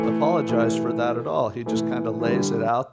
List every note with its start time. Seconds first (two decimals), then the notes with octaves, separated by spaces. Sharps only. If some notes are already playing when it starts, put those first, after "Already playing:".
Already playing: E3 A3
0.49 E3 A3
1.66 E3 A3
2.20 E3
2.25 D3 G3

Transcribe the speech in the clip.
apologize for that at all. He just kind of lays it out